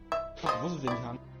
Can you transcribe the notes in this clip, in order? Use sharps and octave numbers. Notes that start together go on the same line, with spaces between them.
E5
F3 D#5
E4 D5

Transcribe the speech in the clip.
它不是真枪。